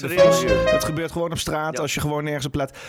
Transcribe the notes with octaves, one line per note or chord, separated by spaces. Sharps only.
E3 C#5
A1 C5
D#5